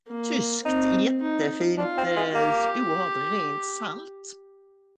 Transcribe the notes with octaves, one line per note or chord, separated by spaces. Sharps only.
A#3
C4 D#4
D#4
D4 F4
C4
G#3
A#3 G4